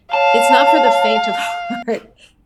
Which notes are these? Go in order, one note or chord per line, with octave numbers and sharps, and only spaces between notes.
C#5 F5 A5